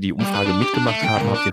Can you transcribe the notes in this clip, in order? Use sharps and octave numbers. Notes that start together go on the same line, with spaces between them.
G3
B4
D4
G4
D4
A3
G5
A#2
D4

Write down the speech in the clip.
die Umfrage mitgemacht haben, habt ihr